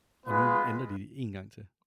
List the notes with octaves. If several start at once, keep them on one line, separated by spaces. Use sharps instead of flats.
G#3 B3 F4 B4